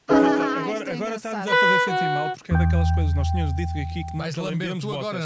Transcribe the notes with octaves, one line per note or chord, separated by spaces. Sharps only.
C#4 D#4 G#4 B4 E5
B4
F#4
E2 G5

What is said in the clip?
Rita, Isto agora, é agora estamos a fazer sentir mal porque é daquelas coisas. Nós tínhamos dito aqui que nós lambemos tu agora, botas.